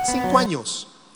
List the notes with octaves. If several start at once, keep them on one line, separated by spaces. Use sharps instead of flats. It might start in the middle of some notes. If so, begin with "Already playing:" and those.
Already playing: F#5
B3
F#3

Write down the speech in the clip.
Cinco años.